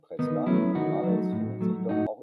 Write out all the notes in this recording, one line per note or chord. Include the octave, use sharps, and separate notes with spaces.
D#3 B3 D#4
F#3 A3 C#4 E4
D#3 D#4 F#4
F#3
A3
A2
F#3 A3
A2 D#4 F#4